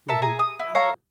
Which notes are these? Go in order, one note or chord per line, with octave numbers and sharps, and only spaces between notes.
A4 A#4 E5 A5
G#4 G#5 A#5
D#6
E4
A4 C#5 F5 A#5